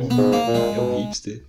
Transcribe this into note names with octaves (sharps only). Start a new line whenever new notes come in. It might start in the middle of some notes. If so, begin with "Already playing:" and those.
B3
G#2
A#3
A#2
G#3
B2